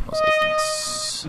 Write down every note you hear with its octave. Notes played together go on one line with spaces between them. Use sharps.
D#5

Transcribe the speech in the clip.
I was like, yes.